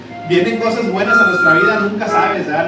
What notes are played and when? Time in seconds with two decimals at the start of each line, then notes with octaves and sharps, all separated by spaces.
0.07 F5
1.05 D#6 F6
2.07 E4 G#4